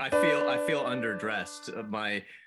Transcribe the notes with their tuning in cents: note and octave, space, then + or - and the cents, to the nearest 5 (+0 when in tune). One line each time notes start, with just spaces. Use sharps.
D4 +0 B4 +25